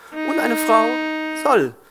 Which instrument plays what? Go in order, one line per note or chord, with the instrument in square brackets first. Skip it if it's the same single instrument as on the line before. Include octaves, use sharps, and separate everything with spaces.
[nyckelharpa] D#4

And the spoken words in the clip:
und eine Frau soll